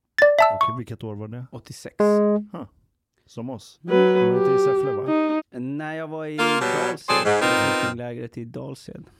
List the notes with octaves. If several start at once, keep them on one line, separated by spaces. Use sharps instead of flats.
D5 A6
E5 A5 E6
C#6
G#3
F#3 B4
G4
D#4
A#3 F4
B2 F#3 G3
F#3 C4 G#4 A4 C5 D5
G#2
B3 C4 D#4 F4 A#4